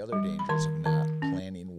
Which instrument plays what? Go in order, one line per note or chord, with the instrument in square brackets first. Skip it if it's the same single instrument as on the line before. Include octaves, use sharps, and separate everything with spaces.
[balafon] G3
B5
D#3 C6
D#3
C#4